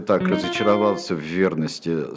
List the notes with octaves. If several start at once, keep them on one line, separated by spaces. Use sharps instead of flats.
F#3
D#4
F4
F4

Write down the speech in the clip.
так разочаровался в верности